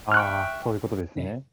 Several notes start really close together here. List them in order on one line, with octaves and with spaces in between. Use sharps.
F6 F#6 C#6 G5 E5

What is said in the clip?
ああ、そういうことですね。